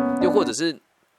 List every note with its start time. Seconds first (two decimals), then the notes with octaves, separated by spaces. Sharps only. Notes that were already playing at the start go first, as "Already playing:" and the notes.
Already playing: A#3 B3 C#4
0.21 D4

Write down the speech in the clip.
又或者是